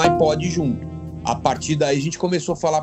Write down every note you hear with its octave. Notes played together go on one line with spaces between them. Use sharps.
E2 B2 D#3 F4